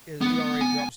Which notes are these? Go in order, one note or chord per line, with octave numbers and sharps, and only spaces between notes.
B3
G#5